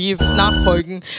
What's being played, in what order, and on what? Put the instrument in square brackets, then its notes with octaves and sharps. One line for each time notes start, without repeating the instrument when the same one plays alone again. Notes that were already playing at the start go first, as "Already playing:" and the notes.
[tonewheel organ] A#1 [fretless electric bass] D#2 [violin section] F#6